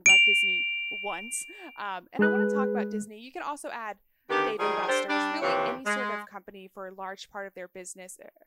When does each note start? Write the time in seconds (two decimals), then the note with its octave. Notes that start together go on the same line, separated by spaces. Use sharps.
0.06 D7 F7
2.19 G#3 G#4 B4 F#6
4.30 D3 D#3 B3 G4
4.59 D#3 F3 G3 G#4
4.88 D4 G4 A4 C5
5.09 G3 D4
5.42 D#2 C3 E3 F3 G4 C#5
5.86 G#3